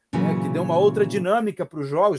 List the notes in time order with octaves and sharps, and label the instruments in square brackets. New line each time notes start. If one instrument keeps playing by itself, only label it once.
[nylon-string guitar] A#2 C#3 E3 F#3 F#4 B4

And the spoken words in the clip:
né, que deu uma outra dinâmica para os jogos.